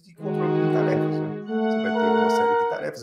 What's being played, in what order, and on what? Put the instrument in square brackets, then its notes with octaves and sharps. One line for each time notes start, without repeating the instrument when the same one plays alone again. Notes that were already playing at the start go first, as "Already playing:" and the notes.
[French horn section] D#3 [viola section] G#3 F#4
[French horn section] A3 [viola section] F#5
[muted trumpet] A#4